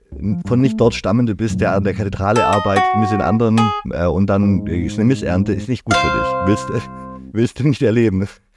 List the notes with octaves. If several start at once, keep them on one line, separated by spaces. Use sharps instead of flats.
C#2
F3
G2
A3
B1
E1 F#2 A2
A4
D#5
F#4
G#4
G#2
C2 C5 F5